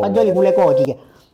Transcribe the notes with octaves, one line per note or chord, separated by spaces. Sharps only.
C5
C#5
C5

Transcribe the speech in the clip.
Fagioli con le cotiche.